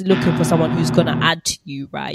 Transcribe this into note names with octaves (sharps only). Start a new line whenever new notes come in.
D#2 B2